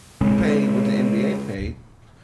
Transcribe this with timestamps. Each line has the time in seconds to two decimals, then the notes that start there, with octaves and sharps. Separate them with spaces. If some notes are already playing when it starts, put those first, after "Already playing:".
0.21 C#3 G#3 C4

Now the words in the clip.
paid what the NBA paid,